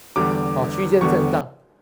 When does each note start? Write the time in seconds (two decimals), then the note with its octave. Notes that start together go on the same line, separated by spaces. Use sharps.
0.16 E2 D3 G3 B3 D6
1.01 E2 D3 G3 B3 C#6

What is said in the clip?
好，区间震荡。